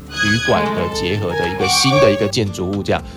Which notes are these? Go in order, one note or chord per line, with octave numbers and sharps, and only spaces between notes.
D#6 F#6 G#6
G#3 A3
A4
A#4 G#5
F#5 G5 C#6 D6
C#5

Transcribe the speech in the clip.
旅馆的结合的一个新的一个建筑物这样。